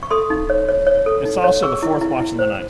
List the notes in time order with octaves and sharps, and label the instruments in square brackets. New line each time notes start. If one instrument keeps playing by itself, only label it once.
[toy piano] C#6
A4 C6 D#6
D#4
C#5
C#5
C#5
A4
D#4
C#5
G#4 C#6 E6
E4
E4
E4
C5